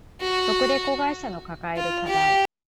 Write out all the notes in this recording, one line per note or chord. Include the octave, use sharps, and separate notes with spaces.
F#4
F4
G4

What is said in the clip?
特例子会社の抱える課題、